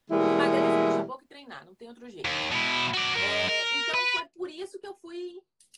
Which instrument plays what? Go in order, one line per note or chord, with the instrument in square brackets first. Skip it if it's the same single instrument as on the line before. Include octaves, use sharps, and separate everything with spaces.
[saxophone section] B2 E3 G3 G#3 A#3 E4
[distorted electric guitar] D#2
B2 E4
F#4 D5
F#2 A#4
A#4
B4